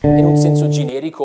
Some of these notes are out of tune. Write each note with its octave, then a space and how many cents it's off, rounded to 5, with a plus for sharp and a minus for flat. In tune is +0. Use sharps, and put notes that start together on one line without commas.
D3 +10